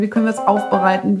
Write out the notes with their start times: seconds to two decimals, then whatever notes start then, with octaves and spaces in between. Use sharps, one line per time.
0.16 D5
0.37 C4
0.56 F#5
0.73 G5